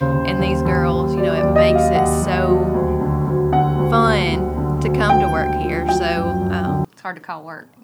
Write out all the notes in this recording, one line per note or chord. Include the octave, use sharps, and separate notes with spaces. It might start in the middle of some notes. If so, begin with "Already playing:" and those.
Already playing: D#2 C#3 C5
C#3
D#2
D#2
D#2
F#3 D5
D5
D#2
D#5
F#3
F5
D#2 F#5
D#2
F#3
D2
D3
D2
D3 F#5
D2
D2
D2
D3
D2
D2 G5
D2
F3
F#3 G5
F#2
F#2
D3